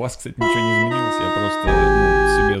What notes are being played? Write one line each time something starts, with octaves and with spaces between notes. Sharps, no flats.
F4 E5 B5
D#4 A#5
G#1 G4 G#5